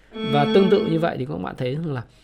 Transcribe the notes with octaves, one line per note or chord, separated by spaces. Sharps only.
A3 C#6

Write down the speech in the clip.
và tương tự như vậy thì các bạn thấy rằng là